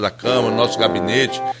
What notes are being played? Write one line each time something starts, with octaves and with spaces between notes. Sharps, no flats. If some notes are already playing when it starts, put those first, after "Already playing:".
G2 C3 E3 G3
F2
C4 G4 C5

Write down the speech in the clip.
da Câmara, no nosso gabinete,